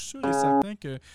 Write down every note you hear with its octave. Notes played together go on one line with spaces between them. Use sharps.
C#3